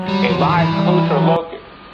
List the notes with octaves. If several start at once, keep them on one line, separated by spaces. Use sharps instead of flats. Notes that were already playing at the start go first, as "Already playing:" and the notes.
Already playing: F#3
G3
F3
E3
D#3
E3
G3
F#3